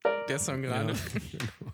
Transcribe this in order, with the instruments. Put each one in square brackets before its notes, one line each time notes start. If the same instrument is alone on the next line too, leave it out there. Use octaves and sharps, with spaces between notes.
[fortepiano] A#4 D5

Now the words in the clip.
Der Song gerade.